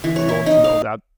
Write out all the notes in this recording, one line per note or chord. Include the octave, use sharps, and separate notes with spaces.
E3
C#5
E4
D#4
F5